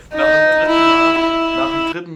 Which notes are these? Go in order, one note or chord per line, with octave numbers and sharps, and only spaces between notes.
D#4
E4
E4